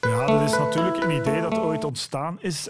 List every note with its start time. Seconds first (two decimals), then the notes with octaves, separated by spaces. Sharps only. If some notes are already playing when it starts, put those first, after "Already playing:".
0.03 B4
0.28 A3
0.53 B4
0.78 E4
1.02 B4
1.27 A3
1.52 A3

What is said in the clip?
Ja, dat is natuurlijk een idee dat ooit ontstaan is.